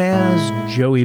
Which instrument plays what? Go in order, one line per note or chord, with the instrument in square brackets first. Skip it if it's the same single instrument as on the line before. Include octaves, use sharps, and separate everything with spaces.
[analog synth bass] A2 [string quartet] G#3 E4